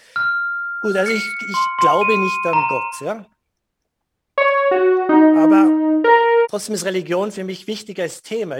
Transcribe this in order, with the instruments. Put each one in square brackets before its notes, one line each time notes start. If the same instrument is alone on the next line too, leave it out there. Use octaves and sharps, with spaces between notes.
[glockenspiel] F6
C#7
C6
C6
D#7
A#5
[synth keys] C#5
F#4
D#4
A#4